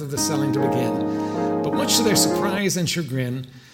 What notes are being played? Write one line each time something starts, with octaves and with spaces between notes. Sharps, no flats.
G#2 D#4
F3 A#3 C#4 G#4
G#2
F3 A#3 C#4 G#4
G#2 D#4
D#4
F3 A#3 C#4 D#4 G#4
F4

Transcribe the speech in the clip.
of the selling to begin. But much to their surprise and chagrin,